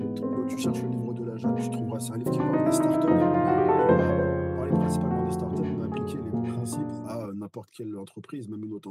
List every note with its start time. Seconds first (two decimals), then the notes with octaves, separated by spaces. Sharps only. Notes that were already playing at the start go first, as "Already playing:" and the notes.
Already playing: G#2 E3 G#3 B3
0.23 C4
0.33 C4
0.53 C4
0.64 B2 F#3 A3 A#3
1.44 B2 G#3 A#3
2.26 C3 D#3 F#3 C4
2.40 D4
2.53 D#4
2.66 E4
2.80 D#4
2.94 E4
3.07 F#2 C#3 F3 D#4
3.21 F4
3.34 F4
3.48 F#4
3.58 G4
3.69 A4
3.79 B4
3.88 F2 C#3 F3 G#3 C5
3.99 C5
4.09 C#5
4.19 C5
4.70 F2 D3 F3 A3
5.11 F#4
5.51 F#2 D3 F#3 A3
5.92 G#4
6.33 A#2 F#3 A#3
6.72 D4